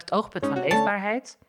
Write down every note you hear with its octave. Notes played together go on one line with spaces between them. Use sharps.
G#3 C#4 D#4 C#5
C3 F#4
D3 A3 C#4 C#5 A5